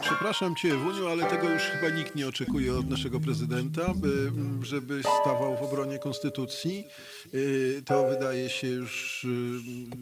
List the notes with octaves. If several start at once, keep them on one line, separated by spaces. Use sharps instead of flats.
C5 D5 C#6 F6
A#5
E4 G4 D#5
F3 G3 G4 B4 D5 G5
B1 G#3 B3
D#2 D#3 C4
D#3
E2 F#3 G3
A#2 F3
G#4 D5 D#5 A5 B5
G#4 B4 C5 F#5 A#5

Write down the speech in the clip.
Przepraszam cię, Ewuniu, ale tego już chyba nikt nie oczekuje od naszego prezydenta, żeby stawał w obronie konstytucji. Y, to wydaje się już... Y,